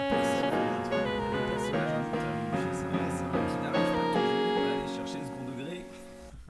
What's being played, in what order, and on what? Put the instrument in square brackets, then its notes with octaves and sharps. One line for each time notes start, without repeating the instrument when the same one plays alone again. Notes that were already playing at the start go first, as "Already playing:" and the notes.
Already playing: [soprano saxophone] C#4
[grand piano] B2 F#3 A#3 F4 G#4
[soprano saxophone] C#4
[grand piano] B2 F#3 A#3 F4 G#4 [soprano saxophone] D#4
[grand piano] C#2 B2 G#3 [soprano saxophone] C#5
[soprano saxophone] B4
A#4
[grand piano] C#2 B2 G#3 [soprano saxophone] B4
[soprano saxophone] A#4
B4
[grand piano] D#3 A#3 F4 [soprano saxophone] C#5
[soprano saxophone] D#5
[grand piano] D#3 A#3 F4
F2 C#3 F#3
F2 C#3 F#3
C#3 F3 A#3 D#4
[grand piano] C#3 F3 A#3 D#4 [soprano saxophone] C#5
[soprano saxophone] A#4
[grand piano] F#3 A#3 C#4 [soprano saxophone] G#4
[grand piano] F#3 A#3 C#4